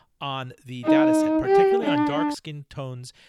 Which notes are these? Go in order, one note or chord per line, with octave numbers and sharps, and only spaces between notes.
D#4
G4
D4